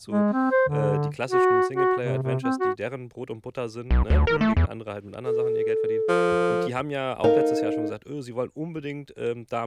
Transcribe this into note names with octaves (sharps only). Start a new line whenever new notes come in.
G#3
C4
C5
D3
F#4
F#4
C3
C3
C4
F#4
B1
D2
A#4
A3
E2
A4
F3
D#4 A4 A#4 F5